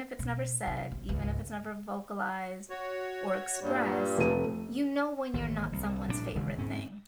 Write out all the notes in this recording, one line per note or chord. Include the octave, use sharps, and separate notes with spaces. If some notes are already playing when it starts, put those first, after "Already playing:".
B2
C3
A1
C#2 G#2
F#4 C#5
G2 A#2 G3
F1 A3 D#7
A1 D#2
C2
A#1 A2 D3 D4
E1 D#2 C#3 G#3
G#2 C4 C#4